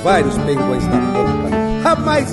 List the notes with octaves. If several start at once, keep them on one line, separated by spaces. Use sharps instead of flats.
G#3
D4
B2
G#4
A3